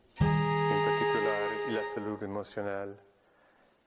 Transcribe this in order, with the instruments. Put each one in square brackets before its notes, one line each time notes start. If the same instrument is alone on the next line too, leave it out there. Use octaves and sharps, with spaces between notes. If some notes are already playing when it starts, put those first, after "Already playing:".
[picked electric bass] D#3 G3 [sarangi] G#4 [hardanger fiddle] A#5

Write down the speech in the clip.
en particular y la salud emocional